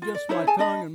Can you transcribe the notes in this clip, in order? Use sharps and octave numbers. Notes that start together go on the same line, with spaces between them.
F4
D5
D#4 E4 C5 C#5
G#4 G#5 A5
D4 D#5 B5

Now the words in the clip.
just my tongue and